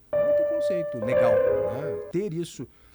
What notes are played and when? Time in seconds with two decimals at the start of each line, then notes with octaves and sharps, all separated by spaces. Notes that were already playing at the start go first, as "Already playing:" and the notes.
0.13 D5
1.02 C5
1.12 D5
1.17 C5
1.32 B4
1.47 G#4